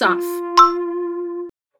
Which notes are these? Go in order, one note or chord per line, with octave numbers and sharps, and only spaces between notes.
F4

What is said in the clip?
off.